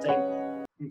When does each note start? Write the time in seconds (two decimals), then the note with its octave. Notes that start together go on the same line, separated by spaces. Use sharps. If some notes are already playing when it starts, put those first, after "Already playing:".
Already playing: C#3 B4 D#5
0.09 C#5 F#5